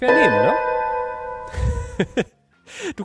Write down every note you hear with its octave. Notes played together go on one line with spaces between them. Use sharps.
B4 C5 D#5 A5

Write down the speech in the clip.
mehr nehmen, ne? du